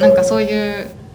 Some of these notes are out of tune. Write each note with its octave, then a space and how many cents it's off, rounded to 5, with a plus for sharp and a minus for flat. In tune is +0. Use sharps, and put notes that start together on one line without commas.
C#5 -20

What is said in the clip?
なんかそういう